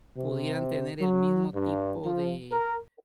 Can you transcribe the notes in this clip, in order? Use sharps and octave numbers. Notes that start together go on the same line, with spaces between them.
C3
F#3
G2
F3
A#4